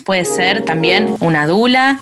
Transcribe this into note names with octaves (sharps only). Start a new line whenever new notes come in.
D#2 C#3 A#3 G#4
A#4
F#2 C#3 F#3 A#3 A#4